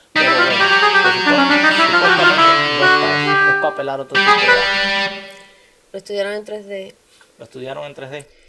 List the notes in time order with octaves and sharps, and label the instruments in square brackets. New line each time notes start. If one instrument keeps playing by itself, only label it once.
[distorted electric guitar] G3 [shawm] D#4
[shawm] E4
F4
[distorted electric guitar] G3
[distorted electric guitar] F#3 [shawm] G4
[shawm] G4
G#4
G4
F#4
D4
C#4
[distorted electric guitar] G3 [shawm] D4
[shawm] D#4
[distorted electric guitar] G3
[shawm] E4
[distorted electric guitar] F#3
[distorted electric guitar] F3 [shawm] F4
[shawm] G4
F#4
[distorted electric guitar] D#3
[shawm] F4
[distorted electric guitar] D3 [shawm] E4
[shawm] F#4
G4
[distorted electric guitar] G3 [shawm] G4
[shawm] G#4
[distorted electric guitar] G3
[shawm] B4